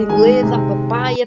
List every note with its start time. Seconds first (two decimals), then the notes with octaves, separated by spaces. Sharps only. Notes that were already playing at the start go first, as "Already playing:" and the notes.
Already playing: G#3
0.09 D#3 G#5
0.27 G#3
0.43 C3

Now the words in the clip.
inglesa, a papaya,